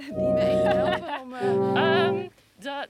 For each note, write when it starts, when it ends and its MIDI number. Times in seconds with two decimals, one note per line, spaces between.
0.13 0.95 36
0.13 0.95 42
0.13 0.95 46
0.13 0.95 66
0.13 0.95 75
1.41 2.21 45
1.41 2.21 48
1.41 2.21 55
1.41 2.21 60
1.41 2.21 67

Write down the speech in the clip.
die mij echt helpen om. eh, Ehm, de,